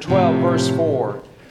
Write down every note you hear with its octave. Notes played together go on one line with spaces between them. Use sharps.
A2 C3 F3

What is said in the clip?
12, verse 4